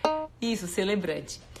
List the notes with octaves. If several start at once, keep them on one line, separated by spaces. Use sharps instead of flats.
D#4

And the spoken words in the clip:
Isso, celebrante.